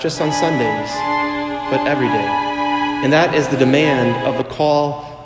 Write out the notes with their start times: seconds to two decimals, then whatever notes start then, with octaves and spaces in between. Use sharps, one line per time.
0.16 D4 G#4 G#5 B5
0.89 A5 C6
1.62 A5 C6
1.99 G#5 B5
3.07 C4 E4 G#4
3.80 G#5 B5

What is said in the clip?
just on Sundays, but every day. And that is the demand of the call